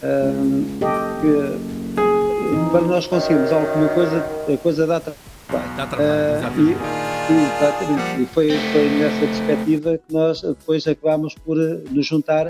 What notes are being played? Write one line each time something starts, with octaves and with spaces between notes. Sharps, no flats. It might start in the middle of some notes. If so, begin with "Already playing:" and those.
C#2
F#1 G4 A4 D#5
F#1
G#4
F2 E3 D#4
F#2 D#3
B1 E2
D2 B2
A#2 D#3 D4 F4 G#4
F3 G3 A#3 F#5
A3 C4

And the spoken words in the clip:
de que para nós conseguirmos alguma coisa, a coisa dá trabalho. Dá trabalho, uh, exatamente. E, exatamente. E foi, foi nessa perspectiva que nós depois acabámos por eh, nos juntar.